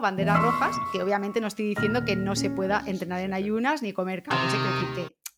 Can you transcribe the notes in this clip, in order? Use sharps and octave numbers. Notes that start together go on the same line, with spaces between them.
E2 E3
C6 C#6 E6 B6 C7
C#6
D#1 F6 A#6
C#4
C3 D#3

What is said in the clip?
Banderas rojas, que obviamente no estoy diciendo que no se pueda entrenar en ayunas ni comer carbos, ¿eh? quiero decir ah. que